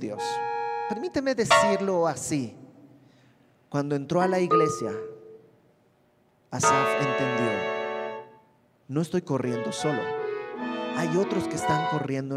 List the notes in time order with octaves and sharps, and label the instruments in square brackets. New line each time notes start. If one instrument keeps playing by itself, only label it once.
[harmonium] A#4 G#5
[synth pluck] D5 E5 F5 A#5 C#6
[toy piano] F4
A4
[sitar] A3 [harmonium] F#4 D5 E5 [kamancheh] C#5 [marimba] A#5 D#6 F6
[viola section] A4 C#5
A4 B4 F#5 A5
F#4 G#4 B4
E3 A3 B3 D#5 A5
A#3 D#4 E4 F#4 A#4
A3 F#4 C5 F#5 B5